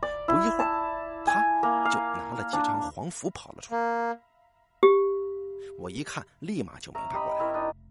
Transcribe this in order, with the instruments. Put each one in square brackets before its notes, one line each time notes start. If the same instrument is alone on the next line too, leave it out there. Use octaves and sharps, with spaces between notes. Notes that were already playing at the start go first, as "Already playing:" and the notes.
[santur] D5
E4
A5
G#5
A#3
F5
D4
[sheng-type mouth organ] A#3
[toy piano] G4
[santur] C#4 E5 A#5
G4 D#5 B5
C4 E4 A#4 C#5
D4 D#4 D#5